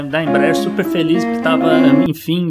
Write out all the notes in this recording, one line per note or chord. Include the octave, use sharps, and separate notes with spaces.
G#3 C#4 F4
G#3
E4
A#3
C4
E4
C#4 F4
C4 E4
C#4
E4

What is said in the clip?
da Embraer super feliz porque estava, enfim,